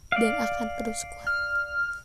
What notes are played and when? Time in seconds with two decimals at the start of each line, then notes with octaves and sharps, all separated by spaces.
0.12 D5 F5
1.27 F6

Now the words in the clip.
dan akan terus kuat.